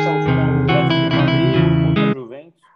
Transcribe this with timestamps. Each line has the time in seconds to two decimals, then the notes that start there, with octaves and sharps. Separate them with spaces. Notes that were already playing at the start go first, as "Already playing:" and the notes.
Already playing: D#3 G#4
0.26 E2 C3 D#3
0.69 C#2 C3 E3 F#4
0.90 E4
1.11 C#2 C3 E3 E4
1.19 D#4
1.28 E4
1.54 E2 C#3 E3
1.96 C#3 E3 G#3